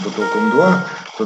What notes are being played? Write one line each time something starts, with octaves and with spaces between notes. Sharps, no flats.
A#4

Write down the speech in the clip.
потоком, 2 то